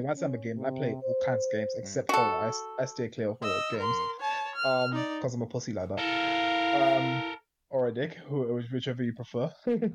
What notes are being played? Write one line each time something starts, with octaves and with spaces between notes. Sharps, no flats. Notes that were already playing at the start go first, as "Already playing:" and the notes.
C#4
C3
C5
F#4 A4
D#5 E6
A#4 C6
C#5 A5
F6
D#4 D5
E4 A4 A#4 F5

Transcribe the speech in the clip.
When I say I'm a gamer, I play all kinds of games except horror. I, I stay clear of horror games, um, because I'm a pussy like that, um, or a dick, who, whichever you prefer.